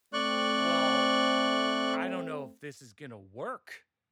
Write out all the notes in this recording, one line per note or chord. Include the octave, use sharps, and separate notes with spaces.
A3 C4 D5 C#6 F#6